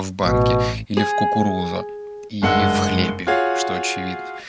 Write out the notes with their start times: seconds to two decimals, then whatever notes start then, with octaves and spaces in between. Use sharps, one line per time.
0.21 A1 B2
0.97 G#4
2.42 F#1 G2 G#3 F#5 E6
3.27 F4 F#4 G#4 C#5 F5